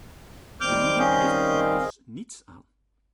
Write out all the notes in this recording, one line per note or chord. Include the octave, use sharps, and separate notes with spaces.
D#3 G3 C4 D6 F6 G6
C#4 G#4 D#5 F5 G6